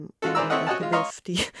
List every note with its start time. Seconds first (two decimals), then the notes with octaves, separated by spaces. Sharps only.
0.22 G#3 F4 F#4 A4
0.35 E3 G#4 C5 D5 A#5 E6
0.50 C4 E4 A4 C#5 D#5 F#5
0.67 F#4 C#5 D#5 F#5 G#5 A5
0.80 G#3 F4
0.92 C#5 D#5 F5 A#5 C6